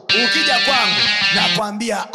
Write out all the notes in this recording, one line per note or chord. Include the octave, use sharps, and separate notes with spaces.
G3
G#3
A#3
G#3
G3
F3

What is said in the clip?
Ukija kwangu nakwambia